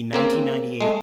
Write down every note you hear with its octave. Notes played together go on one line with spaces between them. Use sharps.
C#3 A#3 C4
G#3 A3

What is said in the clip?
1998